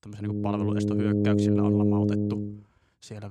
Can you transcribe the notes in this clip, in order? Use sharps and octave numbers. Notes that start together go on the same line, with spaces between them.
G#2